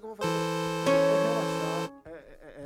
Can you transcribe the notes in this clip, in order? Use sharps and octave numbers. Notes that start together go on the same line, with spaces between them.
E3 A4 C5
C#4 C#5